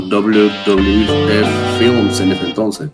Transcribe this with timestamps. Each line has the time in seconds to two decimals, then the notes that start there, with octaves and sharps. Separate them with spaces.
0.33 G2 G3
0.78 D2 F3 C6 A6
1.08 G2 D3 G3 D5 F#7
1.43 B2 D#3 G3 A3 B3
1.75 A#4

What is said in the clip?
WWF Films en ese entonces,